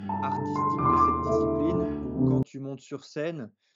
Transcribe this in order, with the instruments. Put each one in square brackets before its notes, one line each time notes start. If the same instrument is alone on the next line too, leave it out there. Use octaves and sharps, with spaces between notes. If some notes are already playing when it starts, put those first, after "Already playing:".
Already playing: [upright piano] G2
A5
D3 A3 A5
C6
E2 D6
C6
D6
D3 A3 E4
D2
C3 E3 C4 E4